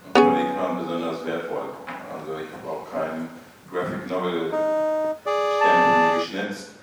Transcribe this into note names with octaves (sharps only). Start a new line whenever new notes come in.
B3 C#4 G#4
D#4
G#4 D5
A5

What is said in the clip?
Prädikat besonders wertvoll. Also ich habe auch keinen Graphic Novel Stempel mir geschnitzt.